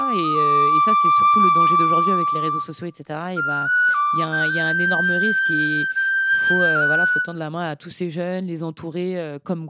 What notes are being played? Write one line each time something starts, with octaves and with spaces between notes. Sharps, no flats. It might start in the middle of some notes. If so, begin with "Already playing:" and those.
Already playing: D6
D#6
D6
F6
F#6
D6
G6
F#6
G6
G6
F6
F#6